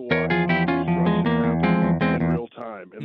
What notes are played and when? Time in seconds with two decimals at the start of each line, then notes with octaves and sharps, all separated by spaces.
0.11 E2 A#4 C#5
0.30 F3 F4 G#4
0.49 E2 E4 G4
0.68 E2 C#4 F4
0.88 F3
1.06 E2 G#3
1.25 E2 A#3
1.44 E2
1.63 F3 G#3 C4
1.82 E2
2.01 E2 G#3 C4
2.20 E2